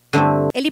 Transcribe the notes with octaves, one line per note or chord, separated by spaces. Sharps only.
G2 D3 A3 C4 E4